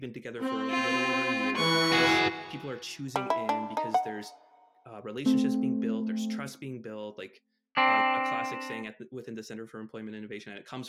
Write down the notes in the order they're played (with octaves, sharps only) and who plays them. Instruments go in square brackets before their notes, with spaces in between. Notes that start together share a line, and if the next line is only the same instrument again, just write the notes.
[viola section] C4
[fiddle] F4
[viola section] E3 B4 [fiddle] C#6
[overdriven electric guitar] F#4 G#4
[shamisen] G3
E4
D4
D#4
F#5
[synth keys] A3 C4
[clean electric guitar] C4 D4